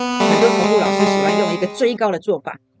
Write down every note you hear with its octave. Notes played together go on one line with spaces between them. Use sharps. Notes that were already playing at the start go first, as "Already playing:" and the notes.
Already playing: B3
G3 A3
G#3
G3 A3
G#3
G3
G#3
G3
G#3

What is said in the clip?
很多投顾老师喜欢用一个追高的做法。